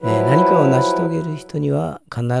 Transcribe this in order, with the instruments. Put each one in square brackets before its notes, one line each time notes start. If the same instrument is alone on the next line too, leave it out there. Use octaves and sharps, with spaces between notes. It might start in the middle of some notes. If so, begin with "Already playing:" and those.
[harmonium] F3 F#3 E4 B4